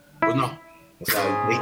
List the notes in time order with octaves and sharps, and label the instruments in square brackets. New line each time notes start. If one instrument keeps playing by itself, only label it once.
[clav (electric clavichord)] E4
[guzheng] G#2 C#4 G#4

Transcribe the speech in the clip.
pues no, o sea, No.